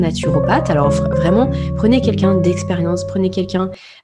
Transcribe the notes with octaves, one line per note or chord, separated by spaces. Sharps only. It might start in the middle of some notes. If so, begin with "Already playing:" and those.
Already playing: E2 C#3 F#3 A#3
C2 C3 F3 C5
C#5
D5
D#5
D5
D#2 C#3 E3 G#3 C#5
C#5
C5
C#5
D#2 C#3 F3
G2 D#3 G3
C#5